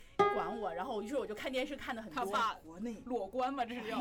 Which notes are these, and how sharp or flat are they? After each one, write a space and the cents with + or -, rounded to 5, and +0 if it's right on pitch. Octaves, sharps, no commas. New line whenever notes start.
G#4 -25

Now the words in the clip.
管我，然后于是我就看电视看的很多。国内裸官嘛，这是要。